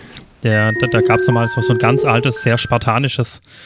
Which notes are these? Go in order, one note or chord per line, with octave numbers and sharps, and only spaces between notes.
A#6
F4
F#4
G6
A#5
G6
F#4
G#4
A4
G6
E6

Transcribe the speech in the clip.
Ja, da, da gab es nochmal so ein ganz altes, sehr spartanisches,